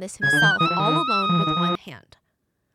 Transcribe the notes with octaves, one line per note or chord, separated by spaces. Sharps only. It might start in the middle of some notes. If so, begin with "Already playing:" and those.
C#3 G#6
D3
D#3 G6
F#6
E3 D#6
F3 E6
D#3 D#6
E6
D#6
F3
E3
D#3
F3